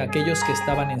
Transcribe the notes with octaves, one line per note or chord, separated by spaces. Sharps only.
G#4
A#5
G#5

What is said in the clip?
aquellos que estaban en